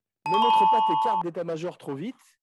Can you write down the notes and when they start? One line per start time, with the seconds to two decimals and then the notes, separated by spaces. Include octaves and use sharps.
0.26 A5
0.34 C#6
0.42 B5
0.50 A5